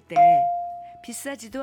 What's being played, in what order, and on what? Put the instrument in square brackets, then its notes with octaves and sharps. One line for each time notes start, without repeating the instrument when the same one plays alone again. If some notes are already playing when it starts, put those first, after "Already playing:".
[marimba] F5